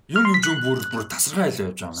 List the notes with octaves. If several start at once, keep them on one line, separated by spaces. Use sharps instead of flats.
F6
C6
B6
F#6